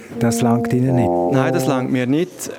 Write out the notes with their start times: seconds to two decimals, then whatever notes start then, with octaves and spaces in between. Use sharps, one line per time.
0.16 A#3
0.86 F2
1.30 C3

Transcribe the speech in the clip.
Das langt Ihnen nicht? Nein, das langt mir nicht.